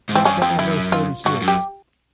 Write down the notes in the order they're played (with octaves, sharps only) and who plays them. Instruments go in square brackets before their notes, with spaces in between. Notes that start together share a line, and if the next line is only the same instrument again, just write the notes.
[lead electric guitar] G#2
[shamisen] C4
[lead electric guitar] G2 [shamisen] C#4
[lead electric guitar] F2 [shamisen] C4
[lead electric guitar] F#2 [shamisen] E4
[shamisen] F4
[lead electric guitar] G2 [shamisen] F#4
[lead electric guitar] F#2
[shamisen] G4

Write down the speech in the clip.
Drop down to verse 36.